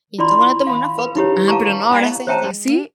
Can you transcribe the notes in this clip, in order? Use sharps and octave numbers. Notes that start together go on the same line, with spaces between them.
E4 F4 D5 B5 C6
F5 B5
B4
D#4 E4 G4 C#5
F5 A5 A#5 C#6
C5 C#5 E5 G5 A5 A#5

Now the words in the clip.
Y esto es una toma una foto. Ajá, pero no, Ahora ahora, hacen así, así, ¿no?